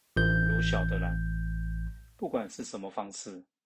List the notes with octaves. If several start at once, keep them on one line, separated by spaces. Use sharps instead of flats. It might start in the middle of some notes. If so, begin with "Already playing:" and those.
A1 G6